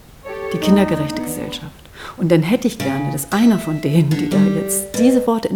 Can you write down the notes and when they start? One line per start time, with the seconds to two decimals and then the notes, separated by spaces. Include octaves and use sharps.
0.23 G4 A4 C#5
0.60 E2 A3 D4 D#4
1.11 B3 D4
2.80 C#3
3.32 E5
4.11 D3
4.32 G3
4.94 B2